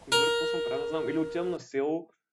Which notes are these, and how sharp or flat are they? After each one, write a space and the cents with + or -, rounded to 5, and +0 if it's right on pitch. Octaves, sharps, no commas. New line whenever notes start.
A#4 +10